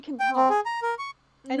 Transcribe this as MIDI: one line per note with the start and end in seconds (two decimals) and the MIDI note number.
0.20 0.30 79
0.36 0.49 60
0.50 0.60 68
0.66 0.80 82
0.82 0.95 70
0.99 1.11 85